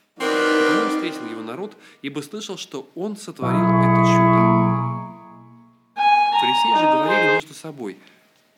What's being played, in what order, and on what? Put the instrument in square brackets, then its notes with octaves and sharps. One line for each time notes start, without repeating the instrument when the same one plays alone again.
[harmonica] B3 F#4 D5 [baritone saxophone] C4 [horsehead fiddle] D#4 [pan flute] A#4
[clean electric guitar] B1 [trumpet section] E4 G#4 C#6
[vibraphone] A#3
[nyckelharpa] G#5
A#5
D#4
G#4 C5